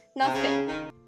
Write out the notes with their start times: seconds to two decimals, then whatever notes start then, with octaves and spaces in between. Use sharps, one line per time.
0.23 C3
0.33 C#3
0.66 D#3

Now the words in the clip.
Nothing，